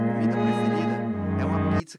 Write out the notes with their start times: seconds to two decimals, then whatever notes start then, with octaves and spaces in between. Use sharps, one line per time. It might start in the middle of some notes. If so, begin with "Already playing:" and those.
Already playing: A#2 G#3
0.35 G#4
1.17 F#2 D#3 G#3